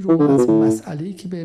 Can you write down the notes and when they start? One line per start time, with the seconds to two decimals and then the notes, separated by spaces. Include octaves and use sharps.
0.09 E3
0.19 D3
0.28 C#3
0.38 B2
0.48 A2